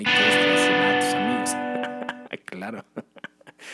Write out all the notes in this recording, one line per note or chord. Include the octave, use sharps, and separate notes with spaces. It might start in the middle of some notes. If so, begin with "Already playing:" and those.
B3 D4